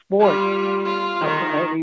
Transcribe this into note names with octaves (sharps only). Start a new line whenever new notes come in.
G3 F4
F4
D#3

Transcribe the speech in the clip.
sport, uh, and he